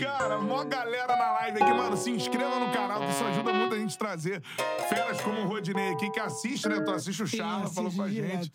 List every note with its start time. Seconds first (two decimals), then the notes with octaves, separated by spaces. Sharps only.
0.20 D3 C5
1.09 F#5
1.61 G2 F#4 C#5 G#5
2.18 B3
2.96 C#3
3.44 F#4
4.58 D#4 F4 A#4 C5
4.79 F4 F5 G#5
4.96 C5 F5
5.18 D3 E3 B3
5.75 A4 G5 B5
6.63 D#4 A4 D#5 F6 G#6